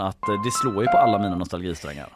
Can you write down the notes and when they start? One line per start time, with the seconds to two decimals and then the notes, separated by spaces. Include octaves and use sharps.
0.23 C6
0.55 E6
0.87 F5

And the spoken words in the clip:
att eh, det slår ju på alla mina nostalgisträngar.